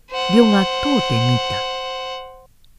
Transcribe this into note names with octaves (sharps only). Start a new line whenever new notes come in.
C5 F#5